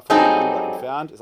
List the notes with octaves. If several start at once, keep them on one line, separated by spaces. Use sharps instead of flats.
F#3 G3 C4 D#4 G#4 A4